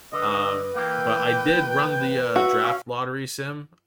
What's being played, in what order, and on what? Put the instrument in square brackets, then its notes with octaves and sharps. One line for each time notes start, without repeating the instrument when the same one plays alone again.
[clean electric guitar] D3 [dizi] B4 [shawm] D#5
[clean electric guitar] E3 A#3 [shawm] G5
[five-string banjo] F#4 [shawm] E5
[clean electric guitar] C#4 [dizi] F5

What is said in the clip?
Um, but I did run the uh, draft lottery sim